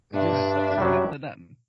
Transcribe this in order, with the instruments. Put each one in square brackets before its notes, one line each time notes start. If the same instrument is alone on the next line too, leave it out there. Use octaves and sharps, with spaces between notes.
[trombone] G2 [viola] D4 [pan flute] E5
[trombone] F#2 [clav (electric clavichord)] F#3 G3